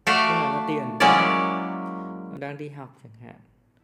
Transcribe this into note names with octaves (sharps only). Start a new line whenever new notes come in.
A3 F#4 D5 E5 F5
F#3 G#3 A#3 C#4 E4 D5